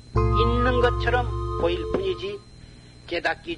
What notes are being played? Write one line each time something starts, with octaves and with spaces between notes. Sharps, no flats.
B1 A2 F4 A4 C6 D#6